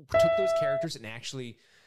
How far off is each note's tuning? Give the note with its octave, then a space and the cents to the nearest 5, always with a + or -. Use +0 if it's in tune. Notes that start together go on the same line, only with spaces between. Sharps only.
E5 +5